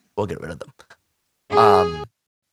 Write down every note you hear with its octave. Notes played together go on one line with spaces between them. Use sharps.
G#4